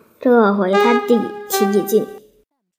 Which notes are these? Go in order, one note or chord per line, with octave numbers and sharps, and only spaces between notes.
G#4
G4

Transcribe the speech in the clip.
这回他得提劲，